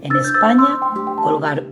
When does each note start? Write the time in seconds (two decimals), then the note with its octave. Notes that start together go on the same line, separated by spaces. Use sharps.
0.10 D4 C5 E6 A6
0.24 G6
0.34 E6 A6
0.58 C6 E6
0.82 G5 C6
1.07 G5
1.18 A5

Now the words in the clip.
en España colgar